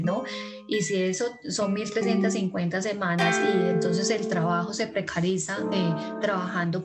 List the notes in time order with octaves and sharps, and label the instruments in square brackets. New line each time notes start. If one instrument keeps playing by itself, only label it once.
[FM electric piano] G#3 C5
B6
G#3
G3 F#4 G4
[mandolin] A3 F4 G4
[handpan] F#3 A3 D4 D#4 A4 C5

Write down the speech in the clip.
¿no? Y si eso son 1.350 semanas y entonces el trabajo se precariza eh, trabajando